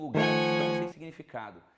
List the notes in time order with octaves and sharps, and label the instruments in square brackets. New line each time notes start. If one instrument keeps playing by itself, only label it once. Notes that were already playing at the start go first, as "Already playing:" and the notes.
[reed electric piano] D#3 A3 [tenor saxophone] F3 [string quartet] C#5 F#5 G#5